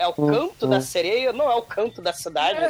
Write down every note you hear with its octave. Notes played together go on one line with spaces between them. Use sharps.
D3
C3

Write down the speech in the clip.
É o canto da sereia, não é o canto da cidade, É.